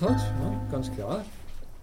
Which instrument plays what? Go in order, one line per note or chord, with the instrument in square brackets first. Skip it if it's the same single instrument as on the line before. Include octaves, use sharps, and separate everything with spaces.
[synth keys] G#1 G#2 B3 C4 A5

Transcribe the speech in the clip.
hat, ja, ganz klar.